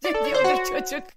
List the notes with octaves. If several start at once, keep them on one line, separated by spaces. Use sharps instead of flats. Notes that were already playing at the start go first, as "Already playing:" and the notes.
D5
A4
C#5
C5
F#4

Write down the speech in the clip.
diyordur çocuk.